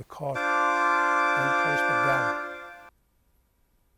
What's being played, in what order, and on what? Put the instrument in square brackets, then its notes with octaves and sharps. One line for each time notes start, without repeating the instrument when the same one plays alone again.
[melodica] D4 F4 C5 D6